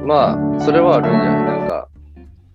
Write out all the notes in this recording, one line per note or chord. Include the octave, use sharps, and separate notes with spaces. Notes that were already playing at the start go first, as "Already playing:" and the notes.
Already playing: D3 D5
F#3 A3 D4
D3 F#5
F#3 A3 D4 E5
D5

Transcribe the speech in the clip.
まあ、それはあるんじゃない？なんか、